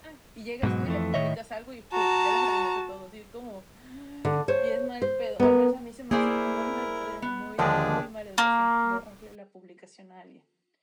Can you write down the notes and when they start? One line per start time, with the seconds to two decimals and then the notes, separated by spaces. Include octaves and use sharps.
0.63 G#2 B2 F#3
0.86 F2 E3 A3
1.14 A2 D#3 E3 C#5 D#5 E5
1.93 F#4 A5 A#5
4.25 D3
4.48 C5 C#5
5.02 C5
5.40 B3 A#4
6.11 A#3 E4 G#4 A#4 C5 D5
7.22 B3
7.59 D#2 D3 F3 G#3 D4 G4 G#4
8.38 A#3